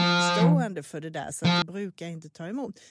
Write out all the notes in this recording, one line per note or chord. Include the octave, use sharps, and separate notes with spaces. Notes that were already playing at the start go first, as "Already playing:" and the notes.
Already playing: F3
F3